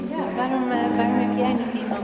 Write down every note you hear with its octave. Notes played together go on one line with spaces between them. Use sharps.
F#3
G#2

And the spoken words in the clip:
Ja, waarom, eh, waarom heb jij niet iemand?